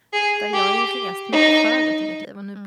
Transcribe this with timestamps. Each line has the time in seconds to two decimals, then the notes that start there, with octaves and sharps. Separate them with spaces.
0.13 G#4
0.53 G4
1.32 D#4